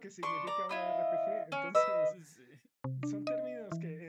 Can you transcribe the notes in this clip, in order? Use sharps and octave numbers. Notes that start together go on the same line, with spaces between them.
D4 C6 C#6
D5 A#5
E4 F4 D#5
C#4
B4 D#5 E6
C3
D4
D#5
E3